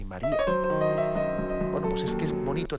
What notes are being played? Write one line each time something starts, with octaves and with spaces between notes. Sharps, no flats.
E5
D#5
C#5
F#3 C5
C5
D#3
D#5
D#3
E5
F#2 D#5
F#2
D#5
F#2
F#3 A4
D#2
F#3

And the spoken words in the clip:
y María. Bueno, pues es que es bonito